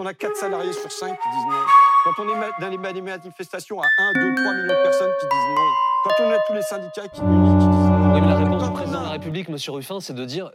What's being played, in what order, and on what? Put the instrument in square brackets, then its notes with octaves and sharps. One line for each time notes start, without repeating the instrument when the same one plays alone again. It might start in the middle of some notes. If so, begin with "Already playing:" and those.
[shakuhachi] G#4
G4
G#4
F#5
A#5
D#6
C#6
F5
[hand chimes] A6
C4
G6
C#5
B5
C6
D#5
[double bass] F#2 D4